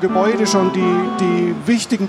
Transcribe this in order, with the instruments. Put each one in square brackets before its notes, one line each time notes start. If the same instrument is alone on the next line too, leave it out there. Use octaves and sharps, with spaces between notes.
[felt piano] A3 [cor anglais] D4
[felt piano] G3
[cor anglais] E4
[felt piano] C3
[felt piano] A3 [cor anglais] F#4
[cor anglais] G4
[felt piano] B3 [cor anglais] F#4
[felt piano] A3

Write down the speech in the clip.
Gebäude schon die, die wichtigen